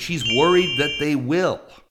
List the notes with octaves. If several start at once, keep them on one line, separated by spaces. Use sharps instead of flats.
D7 F7 G7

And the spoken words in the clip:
she's worried that they will.